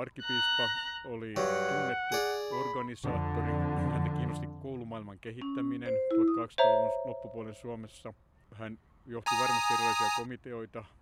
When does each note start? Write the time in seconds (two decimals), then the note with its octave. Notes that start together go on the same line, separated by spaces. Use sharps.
0.24 A#5 F#6
1.36 G2 F#3 F#5
2.12 G#4 D5
2.52 B5
3.03 F2 D3
5.42 C#4
5.86 C5
6.11 E4
6.28 D#6
6.58 C5 C#5 E5 A#5
9.26 G#5 A#5 D#6